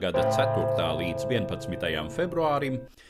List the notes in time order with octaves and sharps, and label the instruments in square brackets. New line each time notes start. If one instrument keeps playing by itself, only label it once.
[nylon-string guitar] A2 C#3 G5 [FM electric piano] C5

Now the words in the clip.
gada 4. līdz 11. februārim